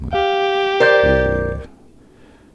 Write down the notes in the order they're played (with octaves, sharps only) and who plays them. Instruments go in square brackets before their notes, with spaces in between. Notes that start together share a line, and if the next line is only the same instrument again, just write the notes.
[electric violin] G4 [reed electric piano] F5
[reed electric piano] A#4 G6 [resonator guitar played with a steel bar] C5 D5